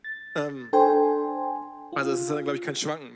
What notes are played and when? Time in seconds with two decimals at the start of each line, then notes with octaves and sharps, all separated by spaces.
0.04 A6
0.73 D4 A4 C5 G5 G#5 C6
1.92 F4